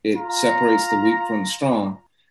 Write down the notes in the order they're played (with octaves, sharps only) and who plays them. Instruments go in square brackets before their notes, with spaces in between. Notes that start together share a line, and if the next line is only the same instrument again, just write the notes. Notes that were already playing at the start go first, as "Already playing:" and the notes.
[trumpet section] F4 A#5